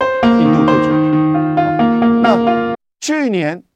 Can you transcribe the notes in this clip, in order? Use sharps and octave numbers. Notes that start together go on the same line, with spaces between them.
C5
A#3
D#3
C5
D#3
D#3
F4
F4
A#3
A#3
A#3
F4